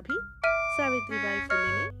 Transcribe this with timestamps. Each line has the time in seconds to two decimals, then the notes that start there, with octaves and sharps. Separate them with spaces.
0.10 F6
0.44 E5 D6 F6 D#7
1.11 C#4
1.50 C#5 D#5 F6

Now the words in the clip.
भी सावित्रीबाई फुले ने